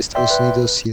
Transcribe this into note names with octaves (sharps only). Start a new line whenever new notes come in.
D5 E5 G5 C6
B4